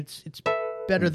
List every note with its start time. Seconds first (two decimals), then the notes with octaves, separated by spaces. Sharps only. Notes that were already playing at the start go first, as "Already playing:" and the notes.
0.46 A4 B4 E5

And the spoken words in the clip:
it's it's better And